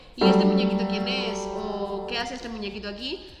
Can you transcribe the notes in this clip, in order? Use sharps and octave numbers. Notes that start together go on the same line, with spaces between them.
F#3 G3 A3